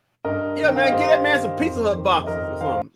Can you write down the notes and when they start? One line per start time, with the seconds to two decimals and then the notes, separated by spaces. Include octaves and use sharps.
0.25 G2 A#4 D#5
0.58 D#3 A#3
0.68 G5
0.76 F5
0.84 D#5
0.92 G2 G4 C5
1.26 D#3 A#3
1.60 F2
1.93 D#3 A#3
2.27 F2 A#4 D#5
2.61 D#3 A#3 C5 F5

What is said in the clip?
Yeah, man, get that man some Pizza Hut boxes or something.